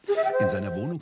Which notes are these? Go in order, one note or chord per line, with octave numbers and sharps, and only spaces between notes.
G#4
E5
G5
C5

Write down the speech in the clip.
In seiner Wohnung